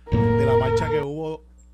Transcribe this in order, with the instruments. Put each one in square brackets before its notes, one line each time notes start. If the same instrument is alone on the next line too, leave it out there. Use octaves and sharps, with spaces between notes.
[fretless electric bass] F1 A2 A#3 [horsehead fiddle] A#4